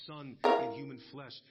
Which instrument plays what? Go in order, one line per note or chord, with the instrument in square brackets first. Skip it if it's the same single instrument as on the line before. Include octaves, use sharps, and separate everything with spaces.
[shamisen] E4 A#4 F5